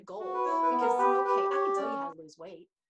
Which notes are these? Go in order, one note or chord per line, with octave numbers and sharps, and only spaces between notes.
F#4
B4
E4 C#5
B4
B3
A#4
G4 B4
G4 B4
G4 C#5
C#4 D5